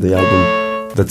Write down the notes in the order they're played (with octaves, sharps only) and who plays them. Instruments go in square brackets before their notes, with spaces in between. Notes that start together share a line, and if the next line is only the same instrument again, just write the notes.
[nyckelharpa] A3 C#5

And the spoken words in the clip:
the album that